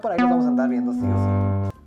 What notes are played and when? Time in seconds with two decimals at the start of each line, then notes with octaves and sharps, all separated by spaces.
0.18 B3
1.02 G2